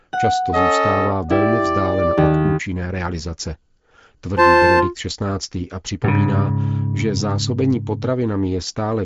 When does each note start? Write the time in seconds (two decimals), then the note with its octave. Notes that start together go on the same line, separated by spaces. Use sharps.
0.13 F#5
0.54 C#4 A4 D#5
1.30 E4 G4 D5
2.17 D#2
4.38 F4 C5 A5
6.04 G#2 C#3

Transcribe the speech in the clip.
často zůstává velmi vzdálena od účinné realizace– tvrdí Benedikt XVI. a připomíná, že zásobení potravinami je stále